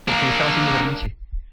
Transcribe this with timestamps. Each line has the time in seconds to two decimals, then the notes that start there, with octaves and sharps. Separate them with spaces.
0.08 A#3 D4